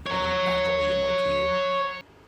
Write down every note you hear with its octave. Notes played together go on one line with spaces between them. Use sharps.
C#5 A#5